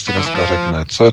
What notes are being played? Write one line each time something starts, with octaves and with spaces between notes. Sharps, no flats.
B3
D3
E3
F3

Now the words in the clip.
si dneska řekne, co je